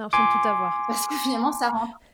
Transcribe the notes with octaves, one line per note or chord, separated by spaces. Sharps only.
G#5 C6 D6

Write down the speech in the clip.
On a l'impression de tout avoir. Parce que finalement, ça rentre.